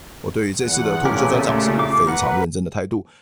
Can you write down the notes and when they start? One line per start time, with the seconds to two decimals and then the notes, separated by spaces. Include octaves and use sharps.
0.60 E2 F#5
1.05 A#2 C#3 A3 C#4 G4 A#4
1.78 F4 D6
2.07 A#4 B4 F#5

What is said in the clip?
我对于这次的脱口秀专场是非常认真的态度。